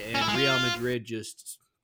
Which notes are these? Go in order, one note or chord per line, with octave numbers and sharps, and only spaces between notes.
C#4
E4
G#3
F4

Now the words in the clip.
And Real Madrid just